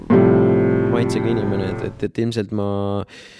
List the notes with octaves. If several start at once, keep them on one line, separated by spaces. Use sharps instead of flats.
A2 C3 F3 G3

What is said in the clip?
maitsega inimene, et, et, et ilmselt ma